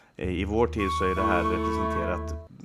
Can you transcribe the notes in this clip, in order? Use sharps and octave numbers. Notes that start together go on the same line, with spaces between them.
D#2
C#6
A3 E4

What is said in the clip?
Eh, I vår tid så är det här representerat